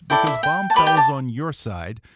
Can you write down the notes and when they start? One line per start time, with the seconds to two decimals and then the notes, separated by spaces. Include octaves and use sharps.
0.10 E4 A4 D5 G5
0.27 E5
0.43 G5
0.70 A5
0.75 G4 B4 D5 B5
0.87 G5
0.97 A5